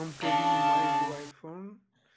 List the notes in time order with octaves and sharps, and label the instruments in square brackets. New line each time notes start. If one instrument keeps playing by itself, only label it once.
[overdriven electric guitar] C#3 [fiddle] D4 [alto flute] F5 [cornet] A5